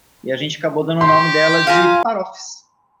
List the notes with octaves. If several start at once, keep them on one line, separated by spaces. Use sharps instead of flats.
G4 C6
F4 F5 G#5 A#5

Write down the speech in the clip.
e a gente acabou dando o nome dela de Parofes,